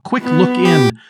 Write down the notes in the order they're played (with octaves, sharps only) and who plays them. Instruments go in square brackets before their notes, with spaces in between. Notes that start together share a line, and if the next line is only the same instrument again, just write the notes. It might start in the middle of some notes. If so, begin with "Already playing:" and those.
[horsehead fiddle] B3
[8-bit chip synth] G4